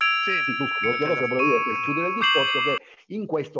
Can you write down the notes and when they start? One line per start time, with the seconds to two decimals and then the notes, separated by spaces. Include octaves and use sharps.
0.01 E6 G#6 D7 F7
0.84 C#7
1.39 C#6 D#7
2.21 C#6 D6 G6 C7 E7 F#7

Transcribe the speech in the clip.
sì, sì tu, scusa, cosa che volevo dire per chiudere il discorso che in questo